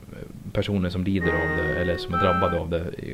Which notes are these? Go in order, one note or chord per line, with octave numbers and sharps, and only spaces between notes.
D#3 G#4 A#6
F#4
G#3 G5 E6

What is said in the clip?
personer som lider av det eller som är drabbade av det